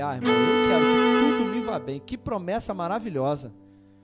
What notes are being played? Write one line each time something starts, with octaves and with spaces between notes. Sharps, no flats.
B3 A4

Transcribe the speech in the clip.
Ah, irmão, eu quero que tudo me vá bem. Que promessa maravilhosa.